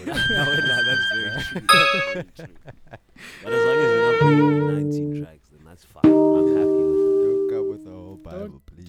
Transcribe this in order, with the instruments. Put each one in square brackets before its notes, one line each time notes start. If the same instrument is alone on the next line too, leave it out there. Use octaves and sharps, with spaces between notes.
[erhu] G6
[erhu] C#5 [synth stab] D#6 E6 G#6
[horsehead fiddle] A#4
[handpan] D3
[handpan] D#4 [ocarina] G4